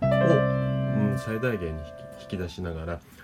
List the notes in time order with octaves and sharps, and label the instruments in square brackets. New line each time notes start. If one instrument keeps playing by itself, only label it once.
[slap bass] C3 G3 C4 [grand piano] E5
[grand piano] D5
C5
D5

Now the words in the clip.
を、うん、最大限に引き出しながら